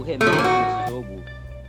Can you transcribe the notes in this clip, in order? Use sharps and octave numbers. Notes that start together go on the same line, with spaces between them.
A3
F3
D#3
A#3
F#4